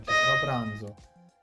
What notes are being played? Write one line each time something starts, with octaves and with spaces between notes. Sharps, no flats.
D#5